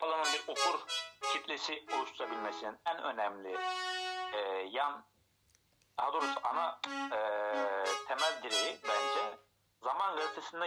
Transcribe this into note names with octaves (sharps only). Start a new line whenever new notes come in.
F#4 B4
G#4 C#5
B4 E5
G#4 C#5
E4 G#4
E4 G#4
F#4
C#4
B3
C#4
C#4
G#4 C#5
B4 E5
B4 E5
G#4 C#5
G#4 C#5